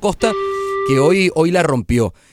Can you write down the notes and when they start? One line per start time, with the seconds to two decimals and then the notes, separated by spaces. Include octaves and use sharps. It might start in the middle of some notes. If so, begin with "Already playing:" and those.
0.20 G4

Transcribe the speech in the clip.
Costa que hoy, hoy la rompió.